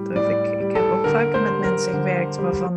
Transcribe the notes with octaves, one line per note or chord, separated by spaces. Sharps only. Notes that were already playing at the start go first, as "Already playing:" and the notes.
Already playing: A2 G3
A2 D5
G3
A4
D3 A#4
C5
G3
A#4
D3
G3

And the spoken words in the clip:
dat ik, ik heb ook vaker met mensen gewerkt waarvan